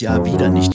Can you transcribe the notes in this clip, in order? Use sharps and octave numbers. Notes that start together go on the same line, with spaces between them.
F2
F#2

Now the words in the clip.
Jahr wieder nicht